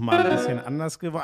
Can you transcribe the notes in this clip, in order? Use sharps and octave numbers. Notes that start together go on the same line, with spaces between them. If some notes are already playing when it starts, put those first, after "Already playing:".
F4
F#4
F#3
D#4
B3